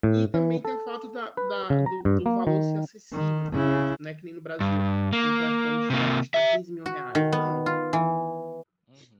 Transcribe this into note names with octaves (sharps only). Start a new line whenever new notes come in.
A2
E3
A4
B4
C#3
A#5
G2
A#3
D#3
D#3
C#3 E4
G2
A#3
C3 A#3
G4 E5
F#4
D#3
B3
F4
E3